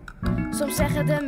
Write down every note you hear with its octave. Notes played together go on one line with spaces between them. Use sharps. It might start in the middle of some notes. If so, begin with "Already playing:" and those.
F#3 B3
D#4
A3 B3
F#4
F#3 B3
E3
D#3 F#4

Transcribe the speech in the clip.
Soms zeggen de